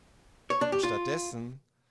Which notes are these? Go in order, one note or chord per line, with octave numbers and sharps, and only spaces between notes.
C#5
D4
G4
F4